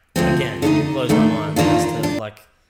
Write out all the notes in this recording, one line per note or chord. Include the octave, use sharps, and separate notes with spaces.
D2 D3 F3 C4
D3 A3 D#4 A4 D#5
D#3 A3 D4
D#2 D#3 A#3 D4 F4
D4